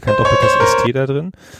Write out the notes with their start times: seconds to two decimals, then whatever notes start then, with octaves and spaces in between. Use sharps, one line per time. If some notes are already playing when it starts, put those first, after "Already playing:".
0.07 C5
0.25 C#5
0.42 C5
0.60 A#4